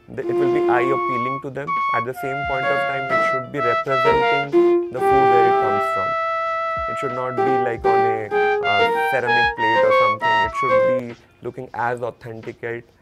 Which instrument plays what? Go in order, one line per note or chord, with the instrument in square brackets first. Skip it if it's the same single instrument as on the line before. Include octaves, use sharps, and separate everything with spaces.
[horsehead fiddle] F4
[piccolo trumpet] C#6
C#6
F5
[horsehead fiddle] C#5
E5
[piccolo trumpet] E5
E5
[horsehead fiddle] A#4
[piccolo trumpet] F5
[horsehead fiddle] F4
G4
[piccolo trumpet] E5
[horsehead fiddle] G4
G4
[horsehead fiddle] G#4 [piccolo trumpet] G5
[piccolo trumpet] F5
[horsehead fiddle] A#4
[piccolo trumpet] G5
[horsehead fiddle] A#4 [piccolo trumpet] G#5
[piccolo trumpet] A#5
[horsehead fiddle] C5
[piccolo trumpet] C#6
[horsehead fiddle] E5 [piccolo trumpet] A#5
[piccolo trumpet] C#6
[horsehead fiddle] C5